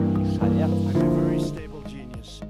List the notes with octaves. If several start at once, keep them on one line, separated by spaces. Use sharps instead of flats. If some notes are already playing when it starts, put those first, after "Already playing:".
Already playing: G2 E3 A#3
G2 E3 A#3
D3 F3 A#3 E4